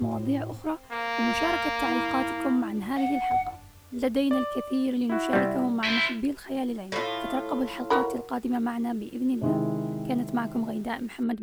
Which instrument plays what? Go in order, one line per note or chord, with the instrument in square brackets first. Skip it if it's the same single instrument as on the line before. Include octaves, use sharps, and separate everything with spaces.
[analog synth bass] A2
[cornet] A#3
[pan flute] E4
F#5
[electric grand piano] D5
E4 F#4
[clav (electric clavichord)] C3 G3
[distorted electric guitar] E4 C5 [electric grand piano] D#7
[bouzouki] A2 F4
[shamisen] F#4 A#4 B5
[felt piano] C3 D#3 G#3 C4 E4